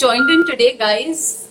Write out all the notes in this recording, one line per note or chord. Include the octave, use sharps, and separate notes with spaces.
F6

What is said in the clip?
joined in today guys